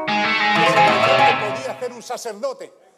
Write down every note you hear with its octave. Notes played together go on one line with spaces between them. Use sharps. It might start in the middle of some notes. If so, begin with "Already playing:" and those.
Already playing: D#4 F#4
G#3
A3
G#3
E3 E4 G#4
C5 D#5
A5
C3 E5 G#5
A2 D#5 F#5
C3 C#5 E5
C3 E5 G#5